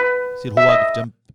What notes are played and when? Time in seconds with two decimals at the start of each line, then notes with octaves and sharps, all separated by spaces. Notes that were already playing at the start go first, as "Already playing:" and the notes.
Already playing: B4
0.57 E5
0.69 D#5